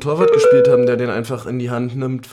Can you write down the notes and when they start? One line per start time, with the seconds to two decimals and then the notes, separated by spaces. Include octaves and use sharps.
0.21 A#4
0.32 A4
0.44 B4